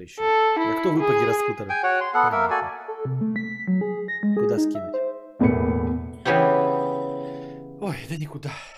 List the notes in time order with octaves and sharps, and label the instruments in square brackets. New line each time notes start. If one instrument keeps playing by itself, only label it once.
[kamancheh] A4
E4
G#4
[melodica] G5 G#5
F#4 C#5 F#5
C6
B3 A4 F#5
A#3 A#4 E5
F#4 A4 D5 G#5
[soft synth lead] A4
C3
A3
B6
F#3
G#4
A#6
G#3
G#4
D#4
E5
C5
[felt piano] E1 E2 A2 A#3 B4 C#7
[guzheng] C#3 E3 B3 E4 G4